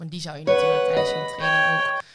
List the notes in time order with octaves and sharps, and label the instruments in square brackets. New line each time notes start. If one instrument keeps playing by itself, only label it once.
[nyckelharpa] B4 F#5 [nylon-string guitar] C#5
[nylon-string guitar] D#5 [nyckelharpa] B5
[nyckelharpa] C#5 G5